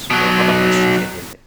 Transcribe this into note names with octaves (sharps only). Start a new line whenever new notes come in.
B2 F#3